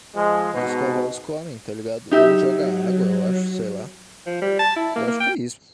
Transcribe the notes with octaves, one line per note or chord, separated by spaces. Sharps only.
F3 G#3
G#2 B2
F#3 D#4 G4 E5
F3
G3
A5
E4
A#3
A#3
G5